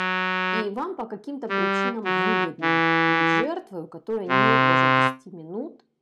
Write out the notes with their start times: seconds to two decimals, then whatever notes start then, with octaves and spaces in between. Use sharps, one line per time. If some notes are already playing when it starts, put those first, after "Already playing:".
Already playing: F#3
1.49 G3
2.04 F#3
2.61 E3
4.28 C3